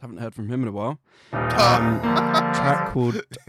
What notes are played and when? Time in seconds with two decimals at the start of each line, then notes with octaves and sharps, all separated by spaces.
1.33 D#1 A#2 G3 D#4
2.03 D3 F3 G3 A#3